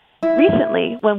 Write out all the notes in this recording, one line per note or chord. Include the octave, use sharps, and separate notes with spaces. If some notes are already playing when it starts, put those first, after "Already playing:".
E4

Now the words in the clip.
recently when